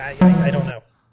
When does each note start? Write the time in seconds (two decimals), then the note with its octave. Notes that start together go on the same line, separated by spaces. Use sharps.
0.21 F#3
0.33 E3